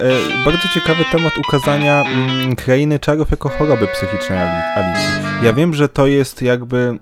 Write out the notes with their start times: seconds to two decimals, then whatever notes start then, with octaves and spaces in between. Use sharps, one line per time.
0.11 D3
0.31 G4
0.50 F4
0.87 C4
1.18 A#4
1.44 B5
1.64 G#2
1.82 G#5
2.05 C3
2.29 E4
3.49 B3 C#5
4.37 E5 G#5
4.94 G2 D3 G#4
5.24 A#3 D6